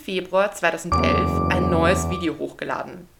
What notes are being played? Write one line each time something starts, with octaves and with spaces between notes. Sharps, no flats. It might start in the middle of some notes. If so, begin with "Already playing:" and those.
F#1 E2 D6